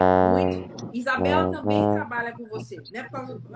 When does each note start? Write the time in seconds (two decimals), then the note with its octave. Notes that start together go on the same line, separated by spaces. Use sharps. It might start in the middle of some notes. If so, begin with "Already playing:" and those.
Already playing: F#2
1.18 F#2
1.65 G#2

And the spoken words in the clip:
muito. Isabela também trabalha com você, né?